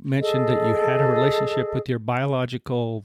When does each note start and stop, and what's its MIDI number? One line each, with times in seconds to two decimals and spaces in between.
0.20 1.80 68
0.20 1.80 69
0.20 1.80 75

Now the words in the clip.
mentioned that you had a relationship with your biological